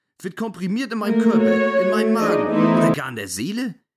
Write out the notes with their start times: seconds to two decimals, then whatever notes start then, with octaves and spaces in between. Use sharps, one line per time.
1.01 A3 A#3 A#4
1.36 F#4 C#5
1.88 A3
2.19 F3 D4 D#4 G#4 D#5
2.50 E3 A3 B3 D#4 E4 C5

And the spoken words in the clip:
Wird komprimiert in meinem Körper, in meinem Magen oder gar in der Seele?